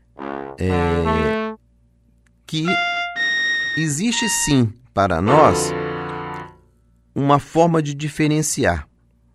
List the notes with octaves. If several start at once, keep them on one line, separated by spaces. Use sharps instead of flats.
C#2
D3
A3
F5
A#6
A#5
F2 D3 F4 F#4 A4 B4